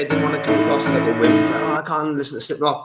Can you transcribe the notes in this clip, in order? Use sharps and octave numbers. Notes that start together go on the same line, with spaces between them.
A1
A2 A3 D#4
A1
A2 A3 D#4